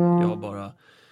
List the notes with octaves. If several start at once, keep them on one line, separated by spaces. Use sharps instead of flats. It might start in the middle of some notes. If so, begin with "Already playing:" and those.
Already playing: F3